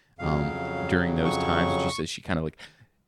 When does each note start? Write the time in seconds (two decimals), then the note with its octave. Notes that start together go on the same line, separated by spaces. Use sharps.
0.19 F2 C#3 F#3 F5
1.25 C#6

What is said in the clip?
um, during those times. And she says she kind of like